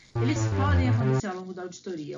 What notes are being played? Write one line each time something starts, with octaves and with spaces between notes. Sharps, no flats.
A#2
A2
G2
F2
A2
C3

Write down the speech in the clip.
Eles podem acontecer ao longo da auditoria.